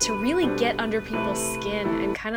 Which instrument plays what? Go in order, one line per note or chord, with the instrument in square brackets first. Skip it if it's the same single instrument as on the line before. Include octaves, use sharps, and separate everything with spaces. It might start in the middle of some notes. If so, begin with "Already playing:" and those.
Already playing: [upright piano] B2 G3 D4 A4 C5 [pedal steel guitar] B4
[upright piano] B2 G3 D4 A4 C5
[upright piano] C3 E3 A3 E4 A4 [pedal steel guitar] B4
[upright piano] C3 E3 A3 E4 A4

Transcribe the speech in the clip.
to really get under people's skin and kind